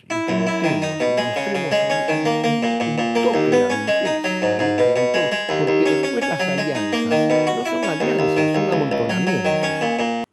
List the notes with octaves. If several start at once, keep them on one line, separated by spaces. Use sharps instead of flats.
E4
F#2
E4
D#3
D#4
B2
G#3
C#3
C#3
G#3
C#4
D#3
A#3
A#3
A#2
A#2
A#2
A#3
D#2
B3
C#4
G#3
D#4
F#3
G#2
G#2
B2
B2
G#3
G#3
D#2
D#2
C#4
C#4
C#4
F#3
G#3
D#4
A#3
D#3
B2
F#4
E4
C#4
D#2
D#2
D#3
D#2
C#2
C#2
F#3
F#3
D#3
C#4
A#2
A#2